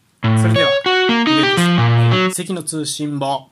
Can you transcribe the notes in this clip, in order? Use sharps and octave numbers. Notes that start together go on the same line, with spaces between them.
A2
C#5
F#4
A#3
D#4
G4
F3
A#2
F#3